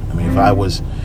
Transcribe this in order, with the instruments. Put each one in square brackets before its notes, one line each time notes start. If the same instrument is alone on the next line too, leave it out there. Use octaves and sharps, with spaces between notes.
[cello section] E3 G3 C4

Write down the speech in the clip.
I mean, if I was